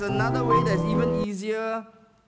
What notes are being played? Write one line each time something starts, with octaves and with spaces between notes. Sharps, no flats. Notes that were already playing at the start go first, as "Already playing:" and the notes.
C3
E4
E3 C6
D4
E2